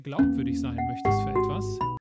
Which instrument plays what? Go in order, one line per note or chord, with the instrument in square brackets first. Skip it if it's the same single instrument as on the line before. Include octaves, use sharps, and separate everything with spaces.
[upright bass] E2 A#3 [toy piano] C#4
[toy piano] F#5
[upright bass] G#1 G#2 [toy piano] G4 F#5
[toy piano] F#4
[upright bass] B1 [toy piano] B5